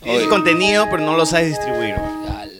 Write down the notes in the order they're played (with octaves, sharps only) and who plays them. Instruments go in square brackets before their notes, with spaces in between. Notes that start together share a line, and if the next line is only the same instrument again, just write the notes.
[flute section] D#4
G#4 D#5 G#5
D#4
G#4 D#5 G#5
D#4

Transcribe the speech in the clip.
Tienes contenido, pero no lo sabes distribuir, weón.